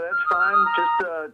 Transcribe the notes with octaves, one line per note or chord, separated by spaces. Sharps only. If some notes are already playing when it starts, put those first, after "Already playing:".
F6
D#6
F6
D#6
A#5